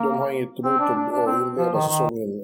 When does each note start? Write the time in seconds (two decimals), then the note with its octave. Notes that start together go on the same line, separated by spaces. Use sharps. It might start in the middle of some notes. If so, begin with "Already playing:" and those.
Already playing: A#3
0.64 C4
0.80 D4
0.96 D4
1.11 D4
1.26 C4
1.58 F3
1.73 D#3
1.88 D#3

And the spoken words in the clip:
De har inget emot att, att inleda säsongen